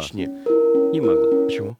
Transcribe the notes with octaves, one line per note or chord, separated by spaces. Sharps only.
C#4
E4 A#4
C#4
E4 A#4
C#4